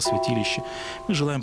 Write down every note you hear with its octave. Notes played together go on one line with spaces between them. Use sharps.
F4 F#4 E5 G5 B5